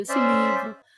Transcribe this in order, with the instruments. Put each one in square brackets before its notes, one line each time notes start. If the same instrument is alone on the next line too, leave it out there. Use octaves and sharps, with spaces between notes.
[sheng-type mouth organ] C#4 C5 D5 E5